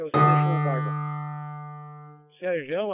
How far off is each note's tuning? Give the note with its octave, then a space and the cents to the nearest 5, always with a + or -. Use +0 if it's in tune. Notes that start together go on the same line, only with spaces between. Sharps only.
D3 +20 D#6 -15